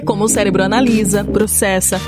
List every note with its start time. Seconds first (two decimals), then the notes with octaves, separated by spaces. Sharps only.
0.02 D#3
0.27 G#3 C4 D#4 G#4
0.52 D#3
0.77 G#3 C4 D#4 G#4
1.02 D#3
1.28 G#3 C#4 G4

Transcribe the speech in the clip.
como o cérebro analisa, processa,